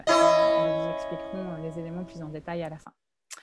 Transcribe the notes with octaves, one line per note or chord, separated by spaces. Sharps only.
C#4 E4 D#5